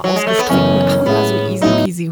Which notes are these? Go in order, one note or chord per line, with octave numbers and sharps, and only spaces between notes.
F#3
G#3
A3
B3
F#1 F#2 E3 B3 C#4 E4
A2 G#3 B3 C#4 E4 G#4
A2 F#3 B3 D#4 E4